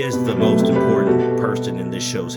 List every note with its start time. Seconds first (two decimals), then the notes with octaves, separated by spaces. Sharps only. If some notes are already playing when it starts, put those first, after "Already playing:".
Already playing: G4 B4
0.13 B2
0.36 F#3 A3
0.60 C3
0.76 G4 B4
0.84 G3
0.92 G4
1.07 B2 F#4 A4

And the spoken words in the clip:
is the most important person in this show's